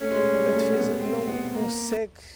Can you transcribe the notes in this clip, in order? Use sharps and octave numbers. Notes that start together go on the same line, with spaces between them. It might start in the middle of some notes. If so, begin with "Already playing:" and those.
Already playing: A3 C#4
G#3
G3
A3
B3
C4
B3
A#3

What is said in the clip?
A defesa não consegue